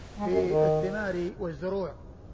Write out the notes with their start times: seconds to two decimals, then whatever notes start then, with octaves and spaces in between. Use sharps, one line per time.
0.18 G#3
0.28 F#2
0.39 E2
0.49 D#3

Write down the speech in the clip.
في الثمار والزروع.